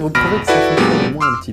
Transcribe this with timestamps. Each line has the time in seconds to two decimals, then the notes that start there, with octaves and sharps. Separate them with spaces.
0.15 G#1 B2 B5 F6 A#6 D7
0.47 E4 F#4 A4 B4 D5 F#5
0.77 A#2 F#3 G#3 B3 D4 G4
1.21 C6 D6 E6 F6